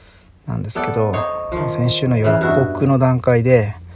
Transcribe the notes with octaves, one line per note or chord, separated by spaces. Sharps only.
B3 A4 D5 G5
D#4 C5 C#5
D#3 F3
C#3 E3
G2 B2 F#4 E5